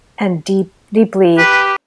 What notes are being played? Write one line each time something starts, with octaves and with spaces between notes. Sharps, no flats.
G4 B4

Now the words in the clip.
and deep, deeply